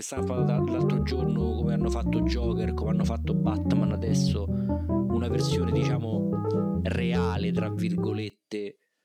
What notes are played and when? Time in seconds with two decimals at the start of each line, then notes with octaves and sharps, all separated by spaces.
0.17 F#2 G4
0.37 D3 G3 F#4
0.58 F#2 F4
0.68 E4
0.78 D3 F4
0.81 G3 G4
0.88 G#4
0.99 D#2 G#4
1.11 F#4
1.19 D#3 G4
1.23 G3
1.40 D#2 F#4
1.60 D#3 G3
1.81 C2 F4
2.01 A#2 F3 D4
2.13 D#4
2.22 C2 E4
2.42 A#2 F3 F4
2.53 F#4
2.63 D#2
2.84 D#3 F#3
3.04 D#2
3.24 D#3
3.29 F#3
3.45 F2 D#4
3.56 D4
3.65 C#3 F#3 C#4
3.76 D4
3.87 F2
4.07 C#3 F#3
4.28 E2
4.48 B2 G3
4.69 E2 D4
4.89 B2 G3 E4
5.10 F2 F4
5.30 C#3 E3 G4
5.40 G#4
5.51 F2 A4
5.61 G#4
5.72 C#3 E3 A4
5.82 G#4
5.93 G#2
6.13 E3 G3
6.33 G#2 G#4
6.45 A4
6.54 E3 G3 G#4
6.74 F2
6.95 C3 F3
7.15 F2 A4
7.36 C3 F3
7.56 G#2 G#4
7.77 F3
7.98 G#2 G4
8.07 F#4